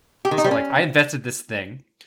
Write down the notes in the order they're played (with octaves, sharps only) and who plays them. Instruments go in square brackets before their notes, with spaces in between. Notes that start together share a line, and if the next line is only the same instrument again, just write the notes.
[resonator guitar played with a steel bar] G4
D#3
D#4
G3
C#4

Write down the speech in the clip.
So like I invested this thing.